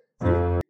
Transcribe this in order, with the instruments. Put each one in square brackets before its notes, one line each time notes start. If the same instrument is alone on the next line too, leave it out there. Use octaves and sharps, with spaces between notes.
[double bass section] F2